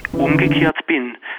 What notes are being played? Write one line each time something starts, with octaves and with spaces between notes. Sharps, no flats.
C#3 E3 C#4
D3
D4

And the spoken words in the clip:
umgekehrt bin,